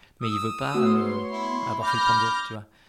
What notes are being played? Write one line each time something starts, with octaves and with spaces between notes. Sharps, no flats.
D#6 E6
A3 B3 F#4 C#5 C6
E4
B5 D6 F6 G6 A#6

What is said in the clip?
mais il veut pas euh, avoir fait le pranzo, tu vois.